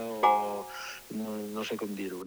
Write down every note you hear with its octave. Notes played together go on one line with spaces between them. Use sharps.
F#4 C5 F#5 G#5 A#5 D6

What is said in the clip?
o no, no sé com dir-ho,